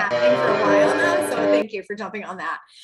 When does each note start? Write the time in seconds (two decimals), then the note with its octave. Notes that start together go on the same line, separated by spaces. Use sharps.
0.11 A#2
0.29 C3
0.47 G#2
0.65 G2
0.78 G2
0.83 G#2
1.01 A#2
1.19 G#2
1.37 G2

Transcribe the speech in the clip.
happening for a while now. So thank you for jumping on that.